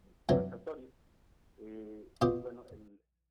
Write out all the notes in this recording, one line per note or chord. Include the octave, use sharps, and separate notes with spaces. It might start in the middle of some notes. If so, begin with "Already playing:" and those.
G2 C3 E3 F#3
B2 F4 G4 D#6